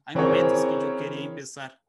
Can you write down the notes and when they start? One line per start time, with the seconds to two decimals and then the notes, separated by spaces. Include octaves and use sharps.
0.15 E3 C4 C#4 G#4 A#4 C#5